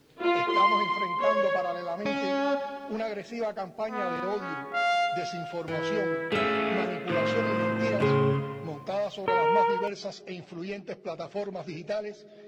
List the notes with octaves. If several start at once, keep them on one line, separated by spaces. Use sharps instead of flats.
F4
C6
C#5
C#4
B3
C#4
F5
E3 E4
A3 C#4 G#4 E5 F5
A2 D#3 C5
A2 C#3 G#4 C6
A#4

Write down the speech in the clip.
Estamos enfrentando paralelamente una agresiva campaña de odio, desinformación, manipulación y mentiras montada sobre las más diversas e influyentes plataformas digitales